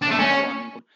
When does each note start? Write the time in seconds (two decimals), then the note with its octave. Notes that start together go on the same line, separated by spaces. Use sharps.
0.02 D4
0.10 A3
0.19 C#4